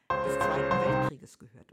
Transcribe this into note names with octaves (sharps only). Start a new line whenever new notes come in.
C#2 C5
C#3
C#2 C5
C#3
C2 C5
C3 D#3